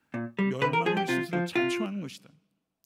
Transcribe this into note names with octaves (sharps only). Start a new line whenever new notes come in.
A#2
G3
C3 B4
A#4
F3 G#4
G4
C3 F4
F3
C3 F4